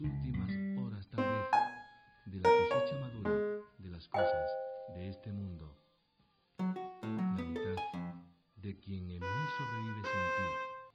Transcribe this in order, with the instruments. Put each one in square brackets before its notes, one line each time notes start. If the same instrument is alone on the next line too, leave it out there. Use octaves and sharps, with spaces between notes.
[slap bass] C#2
F#2
G3
[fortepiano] C4
G#5
A#4
C#5
G#3
[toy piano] C5 D#5 G5
[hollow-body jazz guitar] F#3
F#4
A2
F#3
B3
A4
G#5
F2
[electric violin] B4
C5